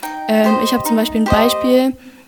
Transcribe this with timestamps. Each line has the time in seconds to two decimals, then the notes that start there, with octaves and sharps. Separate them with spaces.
0.03 D#4 G5
0.44 G4 C5 D#5
0.85 D#4
1.26 G4 C5 D#5